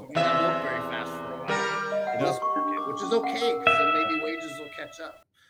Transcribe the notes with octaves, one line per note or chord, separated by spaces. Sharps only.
E2 C3 E5
G3 A#4
D#5
F#5
G4
C#6
D4
D6
C#4
F#5
A#4
E5